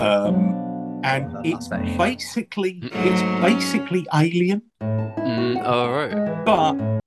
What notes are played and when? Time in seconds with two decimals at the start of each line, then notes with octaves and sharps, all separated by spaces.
0.24 B2 F3 F#3 D4 A4 F5
1.19 E2 A#2
1.71 F2 C3 A3 B3 D4
2.91 G#2 F#3 A3
3.39 C#4
4.81 A2
4.98 A5
5.17 E4
5.38 F#4
5.56 F#5
5.84 A5
6.11 G#3
6.26 E3
6.48 E2
6.62 C#4
6.79 A2